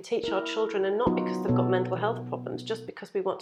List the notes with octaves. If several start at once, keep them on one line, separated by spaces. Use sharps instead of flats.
E4 A#4
F#3 B3 D#4 F4 F#4
B2 B3 A4 C#5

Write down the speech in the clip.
teach our children, and not because they've got mental health problems, just because we want